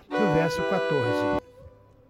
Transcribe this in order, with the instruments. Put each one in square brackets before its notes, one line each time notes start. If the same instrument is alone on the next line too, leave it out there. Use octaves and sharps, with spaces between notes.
[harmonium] D4 F#4 [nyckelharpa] B4
[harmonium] E4 G4
D4 F#4